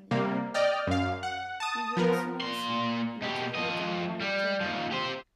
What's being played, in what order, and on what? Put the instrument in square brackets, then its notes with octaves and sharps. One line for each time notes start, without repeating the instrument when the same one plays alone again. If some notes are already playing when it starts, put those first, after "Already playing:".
[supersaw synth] C3 G3 A#3
D5 D#5 G5 F6
F#2 F5
F#5
A5 D#6
F3 B3 A#4
[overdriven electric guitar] A#2 C6
B2 G4
F3 D#5
G3
D#2 F3
G4 C5